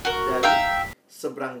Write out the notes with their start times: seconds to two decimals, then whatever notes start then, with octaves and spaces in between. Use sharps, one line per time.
0.05 F#4 A#4
0.43 E5 F5 G5 A#5